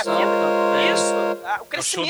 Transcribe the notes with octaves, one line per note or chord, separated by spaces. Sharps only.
G#3 F4 A#4 C5 C#5